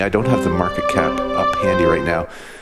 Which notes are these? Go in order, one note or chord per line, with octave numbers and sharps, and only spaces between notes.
G3 C4 C5
D5
G3 C4
D5
F3 C4 C5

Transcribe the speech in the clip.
I don't have the market cap up handy right now.